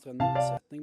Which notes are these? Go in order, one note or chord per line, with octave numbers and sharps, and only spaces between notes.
C3 F5 A5
D5 F5